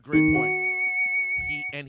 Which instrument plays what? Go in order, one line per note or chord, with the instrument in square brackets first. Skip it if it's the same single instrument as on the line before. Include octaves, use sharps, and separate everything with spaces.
[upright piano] D#3 [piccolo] C#7
[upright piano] F#4